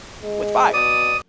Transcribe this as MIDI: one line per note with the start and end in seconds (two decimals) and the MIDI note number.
0.22 0.70 56
0.74 1.16 47
0.74 1.17 74
0.74 1.17 87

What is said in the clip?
with fire.